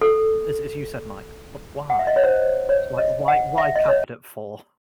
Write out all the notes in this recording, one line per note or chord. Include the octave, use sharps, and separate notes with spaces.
A4
F#5
E5
D#5
C#5
C5
C#5
D#5
F#5
E5
D#5
C#5